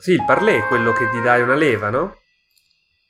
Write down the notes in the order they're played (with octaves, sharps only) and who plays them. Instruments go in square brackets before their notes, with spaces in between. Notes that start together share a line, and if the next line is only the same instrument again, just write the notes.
[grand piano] G#5
[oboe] C5 [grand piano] A#5
[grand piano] C#6
C6
[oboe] A#4
E4
C5
C#5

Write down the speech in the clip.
Sì, il parlé, quello che ti dai una leva, no?